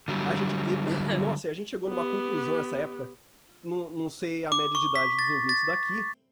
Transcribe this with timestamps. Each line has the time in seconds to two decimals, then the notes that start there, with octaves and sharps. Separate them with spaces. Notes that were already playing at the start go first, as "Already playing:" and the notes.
0.08 D3 F#3 G3
1.89 B3 G4
4.52 D6
4.75 C#6
4.95 B6
5.19 A6
5.49 A6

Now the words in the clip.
A gente. E, e, nossa, a gente chegou numa conclusão nessa época. Não, não sei a média de idade dos ouvintes daqui